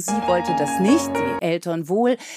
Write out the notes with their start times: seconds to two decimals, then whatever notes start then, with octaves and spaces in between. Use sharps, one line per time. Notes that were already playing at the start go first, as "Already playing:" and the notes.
0.08 A#3 G#5
0.22 G#5
0.28 A#5
0.47 C#3 G#5
0.68 G#5
0.88 F#2 C#5
1.15 A#4